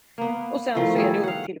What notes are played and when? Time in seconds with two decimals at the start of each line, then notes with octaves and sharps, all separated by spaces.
0.18 A#3 B3
0.75 A2 D#3 F3 A3
0.96 G3 G#4 A4
1.23 F5 F#5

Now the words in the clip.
Och sen så är det upp till